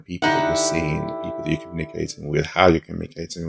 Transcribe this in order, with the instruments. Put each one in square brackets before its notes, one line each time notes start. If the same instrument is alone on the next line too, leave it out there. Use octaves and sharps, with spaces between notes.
[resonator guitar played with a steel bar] D3 D#4 F#5 [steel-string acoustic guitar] E4 G4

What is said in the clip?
people that you're seeing, the people that you're communicating with, how you're communicating